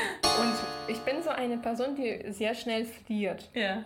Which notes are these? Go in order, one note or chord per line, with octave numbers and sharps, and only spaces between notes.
D3 F4 G#4 G#5 C#6 D#6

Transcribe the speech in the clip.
Und ich bin so eine Person, die sehr schnell friert, ja.